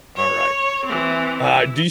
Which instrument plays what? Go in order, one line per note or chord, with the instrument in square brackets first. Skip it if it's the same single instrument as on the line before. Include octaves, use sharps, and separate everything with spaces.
[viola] C#5
E3 C4
E4